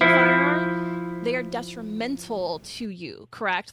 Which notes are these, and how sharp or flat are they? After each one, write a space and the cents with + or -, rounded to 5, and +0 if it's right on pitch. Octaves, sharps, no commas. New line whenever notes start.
F3 +0 E4 +0